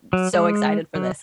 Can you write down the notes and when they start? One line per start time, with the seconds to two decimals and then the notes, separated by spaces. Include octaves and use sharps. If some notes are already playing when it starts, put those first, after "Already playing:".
0.13 F#3
0.34 G#3
0.95 F#3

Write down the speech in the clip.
so excited for this.